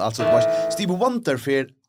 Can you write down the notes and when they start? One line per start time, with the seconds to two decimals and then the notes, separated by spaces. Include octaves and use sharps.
0.19 D#3 E3 A3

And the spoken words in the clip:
Alltså, yeah. Stevie Wonder för